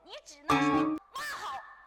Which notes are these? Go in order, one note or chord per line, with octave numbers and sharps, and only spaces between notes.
D3 C#4 D6
D#4